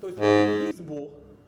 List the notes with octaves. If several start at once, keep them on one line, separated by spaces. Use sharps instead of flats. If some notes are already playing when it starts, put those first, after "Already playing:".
G#2